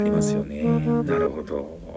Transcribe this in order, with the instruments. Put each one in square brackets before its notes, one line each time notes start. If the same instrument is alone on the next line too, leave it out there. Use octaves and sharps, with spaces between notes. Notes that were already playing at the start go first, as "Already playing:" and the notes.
Already playing: [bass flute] G#3
A#3
A#3
G#4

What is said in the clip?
ありますよね。うん。なるほど。